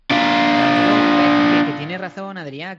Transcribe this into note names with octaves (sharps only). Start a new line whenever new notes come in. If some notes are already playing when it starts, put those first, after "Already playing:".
D4 F4